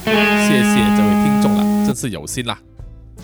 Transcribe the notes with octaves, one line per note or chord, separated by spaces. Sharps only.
A3
G#3